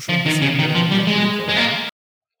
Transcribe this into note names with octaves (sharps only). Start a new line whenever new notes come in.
F3
D#3
C#3
D#3
F3
G3
G#3
G#3
A#3